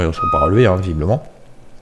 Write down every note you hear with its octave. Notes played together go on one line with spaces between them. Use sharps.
D#6